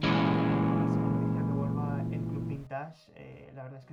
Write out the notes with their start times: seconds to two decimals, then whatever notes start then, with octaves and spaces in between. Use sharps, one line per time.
0.03 A#2 E3 G#3 C#4